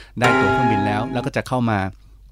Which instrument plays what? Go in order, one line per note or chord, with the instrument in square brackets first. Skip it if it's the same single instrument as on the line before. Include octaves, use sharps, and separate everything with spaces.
[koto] C3 A#4 [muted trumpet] G#5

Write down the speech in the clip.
ได้ตั๋วเครื่องบินแล้ว แล้วก็จะเข้ามา